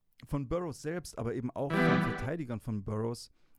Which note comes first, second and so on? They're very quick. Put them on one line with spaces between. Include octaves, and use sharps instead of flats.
E3 G3 B3